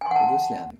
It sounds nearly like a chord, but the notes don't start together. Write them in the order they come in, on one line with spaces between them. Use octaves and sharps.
G#5 C6 F#5 A5